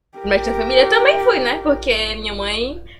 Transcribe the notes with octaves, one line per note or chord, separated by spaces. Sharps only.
G4 A#4